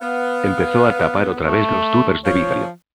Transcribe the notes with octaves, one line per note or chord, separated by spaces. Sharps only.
B3 F5
A3
F3 C#5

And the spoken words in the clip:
Empezó a tapar otra vez los tupers de vidrio.